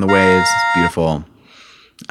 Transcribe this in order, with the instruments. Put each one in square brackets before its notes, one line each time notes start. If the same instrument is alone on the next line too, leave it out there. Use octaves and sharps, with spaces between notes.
[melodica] F5 A#5